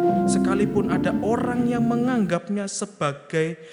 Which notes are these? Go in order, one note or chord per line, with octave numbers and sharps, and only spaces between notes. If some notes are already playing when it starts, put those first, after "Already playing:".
Already playing: F3 F4
C2
C2
F3
D2
D2
G#2 D4
G#2
F3
F3
D2
D2
F3